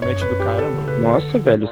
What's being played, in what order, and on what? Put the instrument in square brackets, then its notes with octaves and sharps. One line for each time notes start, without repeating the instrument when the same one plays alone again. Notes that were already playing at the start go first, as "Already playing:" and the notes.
[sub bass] G2 [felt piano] C#5
[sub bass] F#2 [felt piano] B4
[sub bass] F#2
[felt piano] G4
[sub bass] G2
[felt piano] A4
[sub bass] D3
[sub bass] C#3 [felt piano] B4
[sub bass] D3
[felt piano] A4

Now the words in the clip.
match do caramba? Nossa, velho,